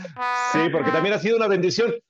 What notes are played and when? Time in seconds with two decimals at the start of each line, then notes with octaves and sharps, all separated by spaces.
0.19 B3
0.82 C4